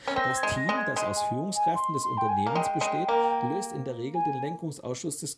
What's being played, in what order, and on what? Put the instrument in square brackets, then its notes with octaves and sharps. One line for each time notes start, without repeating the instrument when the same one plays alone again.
[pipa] C#4
[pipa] C4 [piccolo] A#6
[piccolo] G#6
[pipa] G#3
[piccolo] A#6
[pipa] G#3
[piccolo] G#6
[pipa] G#3 [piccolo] C6
[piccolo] G#5
G#5
C6
C6
G5
G#5
[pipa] A#3
[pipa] G#3 [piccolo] G5
[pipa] G#3
A#3
[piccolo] G#5